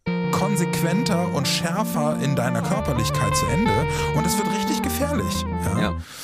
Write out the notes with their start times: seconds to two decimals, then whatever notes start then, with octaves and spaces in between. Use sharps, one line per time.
0.07 F3 A#4
0.24 D3
0.41 D3
0.58 F3
0.75 D3
0.92 F3
1.09 G2
1.26 F3
1.39 C4
1.43 D3 D4
1.60 F3
1.77 A#3
1.94 A#3
2.12 F3
2.28 F3
2.45 F3
2.63 D3 A#3
2.71 C4
2.79 D2 D4
2.97 D3 C5
3.09 D5
3.13 D2 C5
3.31 E1 C5
3.47 E1 A#4
3.64 E1 A4
3.81 D3 A#4
3.98 D2 A#4
4.16 A#3 A4
4.33 G3
4.50 G3
4.67 A#3
4.84 E2 G4
5.01 E3 D5
5.18 G3 C5
5.34 E2 C5
5.46 A#4
5.52 F3 A4
5.67 A#4
5.70 F3
5.75 C5
5.86 E2